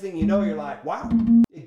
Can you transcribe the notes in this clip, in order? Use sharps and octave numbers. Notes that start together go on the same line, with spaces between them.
G#3
B3
A#3
G#3
A#3